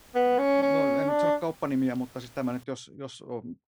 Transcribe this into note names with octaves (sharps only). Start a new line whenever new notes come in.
B3
C#4
C#4
D4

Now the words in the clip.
no en nyt sano kauppanimiä, mutta siis tämä nyt, jos, jos on,